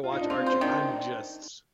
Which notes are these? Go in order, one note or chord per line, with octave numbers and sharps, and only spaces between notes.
F4
D#4
D4
C4 F4
C5
C4
D#3 D4